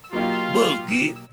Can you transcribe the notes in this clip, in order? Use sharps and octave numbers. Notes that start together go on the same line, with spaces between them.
F#3 A#3 D#4 F4 G4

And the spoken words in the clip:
Beki